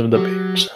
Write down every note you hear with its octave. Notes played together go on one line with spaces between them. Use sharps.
F#3 G4